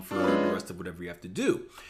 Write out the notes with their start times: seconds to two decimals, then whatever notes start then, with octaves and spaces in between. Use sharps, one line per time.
0.11 D4
0.15 F4
0.19 C#4
0.23 B4
0.28 G#3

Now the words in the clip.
for the rest of whatever you have to do.